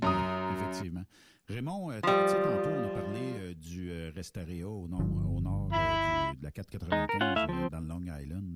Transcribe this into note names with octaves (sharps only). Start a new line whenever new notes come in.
F#2 A#5 D#6
F3 G3
G1 D3 F3
E4 B5
G#3 D#4
A#4
C#4 F4 F#5
A3 E4 E5 F5
F3 C4